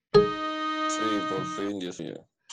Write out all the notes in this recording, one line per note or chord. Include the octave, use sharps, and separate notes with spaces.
D#4 G#4 D#5